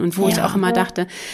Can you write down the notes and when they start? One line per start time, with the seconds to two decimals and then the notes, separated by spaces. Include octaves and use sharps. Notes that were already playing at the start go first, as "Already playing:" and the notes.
0.21 A3
0.65 A#3